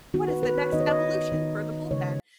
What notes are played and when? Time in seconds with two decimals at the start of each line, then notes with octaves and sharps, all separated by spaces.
0.14 D#3 B3 D#4 F#4
0.28 B4
0.43 B4
0.58 C#5
0.72 D#3 B3 D#4 D#5
0.80 C#5
0.87 D#5
1.32 D#3 B3 D#4
1.91 C#3 G#3 D#4 C#5